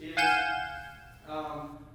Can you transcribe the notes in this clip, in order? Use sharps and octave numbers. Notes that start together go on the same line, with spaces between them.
F5 F#5 G#5 G6 E7